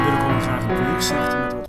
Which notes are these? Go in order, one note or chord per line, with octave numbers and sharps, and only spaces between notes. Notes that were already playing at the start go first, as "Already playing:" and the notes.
Already playing: A2 E3 C#4
A#1
F#3 B3
D4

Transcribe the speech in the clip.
willen gewoon graag een project starten met wat